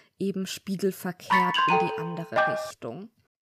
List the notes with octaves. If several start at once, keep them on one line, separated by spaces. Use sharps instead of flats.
A#5 B5 C#6 A6 B6 C#7
C6 G6 G#6 F7 F#7
A4 G5 A#5 D#7
D#5 G5 G#5 D6 G6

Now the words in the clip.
eben spiegelverkehrt in die andere Richtung.